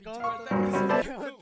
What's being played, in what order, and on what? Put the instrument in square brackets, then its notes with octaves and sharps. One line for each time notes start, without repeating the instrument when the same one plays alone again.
[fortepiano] F5 C#6
G2 A#2 F#3 C4
G3 C4 C#4 F#4
B3 A4 C5 D5 E5 A5